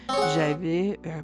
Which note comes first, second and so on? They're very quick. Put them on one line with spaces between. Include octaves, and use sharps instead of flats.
C4 C#5 G#4 F#5